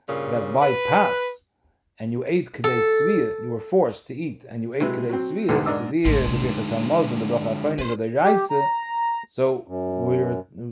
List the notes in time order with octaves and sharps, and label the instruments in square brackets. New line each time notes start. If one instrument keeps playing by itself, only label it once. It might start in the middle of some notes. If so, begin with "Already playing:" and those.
[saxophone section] G2 A#2 C#3
B4
[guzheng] A4
[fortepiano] C3 F#3 G#3 E4 B4
F#3 C4
E2 G#2 D3 D#3 G3 B3
G#2 D4 A#4 D#5 D6 E6
[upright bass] A1 [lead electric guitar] D3 G#3
[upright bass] G#1 C3
D#4
[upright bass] D4 [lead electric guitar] B4 C5
[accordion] G4
A#5
F#2